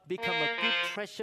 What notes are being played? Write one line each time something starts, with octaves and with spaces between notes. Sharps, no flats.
A#3
F3